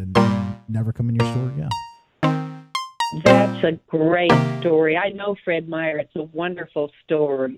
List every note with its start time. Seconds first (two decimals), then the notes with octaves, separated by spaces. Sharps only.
0.15 A#2 G3 A#3 C6
1.20 A#2 A#3 A#5
1.71 A#5
2.23 D#3 C4
2.75 C6
3.00 A#5
3.26 A#2 G3 C4 C5
4.29 C3 D#3 A#3 G4